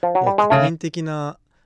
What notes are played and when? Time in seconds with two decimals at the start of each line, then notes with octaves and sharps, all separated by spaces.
0.03 F3
0.15 F#3
0.27 G3
0.38 G#3
0.50 C#3 A3